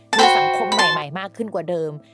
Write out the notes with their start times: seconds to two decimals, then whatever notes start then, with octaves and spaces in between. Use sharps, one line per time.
0.13 A5
0.19 F#4 A4 C5 G5 B5
0.72 B5
0.79 A5 C6